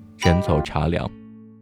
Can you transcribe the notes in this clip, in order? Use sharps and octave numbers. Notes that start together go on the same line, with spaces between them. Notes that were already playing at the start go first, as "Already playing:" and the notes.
G4 D#5 G5 B5
F4